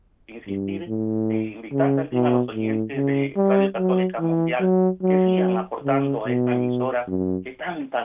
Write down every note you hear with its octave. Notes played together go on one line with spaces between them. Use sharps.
G2
A2
C#3
B2
A2
C#3
G3
F#3
E3
F#3
F#3
C#3
B2
F#2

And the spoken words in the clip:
insistir e invitar también a los oyentes de Radio Católica Mundial que sigan aportando a esta emisora que tanta